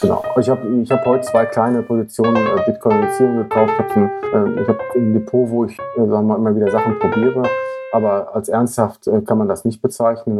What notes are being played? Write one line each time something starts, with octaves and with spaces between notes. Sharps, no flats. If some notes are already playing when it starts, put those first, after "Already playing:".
D#5
D#5
E5
E5
D#5
D#5
D5
C#5
C5
C#5
D#5
A4
G4
A4
G#4
A4
G4
G4
G4
G#4
A#4
B4
C#5
C5
C5
C#5
B4
A4
G#4
A4
A#4
A#4
C5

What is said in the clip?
Genau. Ich habe ich hab heute zwei kleine Positionen äh, Bitcoin und Ethereum gekauft. Ich habe ein, äh, hab ein Depot, wo ich sagen wir immer wieder Sachen probiere. Aber als ernsthaft kann man das nicht bezeichnen.